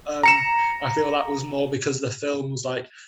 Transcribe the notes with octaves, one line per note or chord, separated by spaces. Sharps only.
A#5 C#7 E7